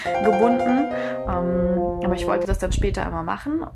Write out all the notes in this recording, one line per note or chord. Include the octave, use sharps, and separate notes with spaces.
F3 F5
G5
F5
G5
F5
B3 G5
F5
G5
F5
C3 D#5
F3
F3
F3